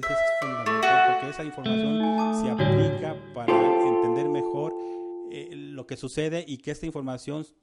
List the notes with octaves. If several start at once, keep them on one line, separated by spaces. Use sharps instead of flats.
E5
D5
A3
F#4
A3
D#4 G#5
A5 D6 D#6
D2 A2 G3 D4 F#4 C#5
F4 G4 A4 C5